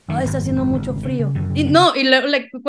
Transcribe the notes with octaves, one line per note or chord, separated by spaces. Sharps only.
F#2 D#3
G#1
F#2
G#1
G#1 D3
C#3
C#3
C#3
F#2 D#3
C#3
D3